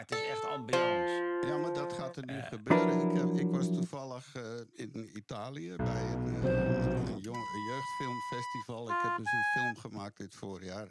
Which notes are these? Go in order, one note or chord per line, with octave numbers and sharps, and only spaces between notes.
A4
F3
F3 F#3 D4 E4 A#4 B4
B1 B2
A#1 C3 F#3 C5
B5
F4
G#5